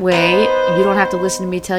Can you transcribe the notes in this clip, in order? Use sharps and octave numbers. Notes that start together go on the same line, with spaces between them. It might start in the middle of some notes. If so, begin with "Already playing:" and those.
B3 D#4 B4 C5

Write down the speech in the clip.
way, you don't have to listen to me tell